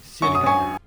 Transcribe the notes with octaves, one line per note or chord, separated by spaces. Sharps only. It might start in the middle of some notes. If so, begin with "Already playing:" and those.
F#2 C#6
D#6
F#2 G#5 C#6